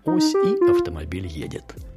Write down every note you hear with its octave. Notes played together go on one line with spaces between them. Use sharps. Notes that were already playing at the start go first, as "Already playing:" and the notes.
D#4
G4
F4